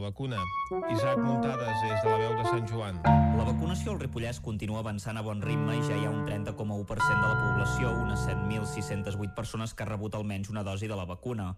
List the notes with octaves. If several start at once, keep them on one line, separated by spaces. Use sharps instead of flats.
C#6
F#3
E4
C#5
A#3
D5
A5
E5
A4
A4
F4
E2 D3 A3 F5 A#5
D3
B1 D3 B5 F6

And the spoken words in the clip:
vacuna. Isaac Muntades, des de la veu de Sant Joan. La vacunació al Ripollès continua avançant a bon ritme i ja hi ha un 30,1% de la població, unes 7.608 persones que ha rebut almenys una dosi de la vacuna.